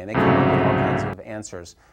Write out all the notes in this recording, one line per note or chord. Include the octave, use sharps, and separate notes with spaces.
C2 F2 G#2 C#3 F#3 A3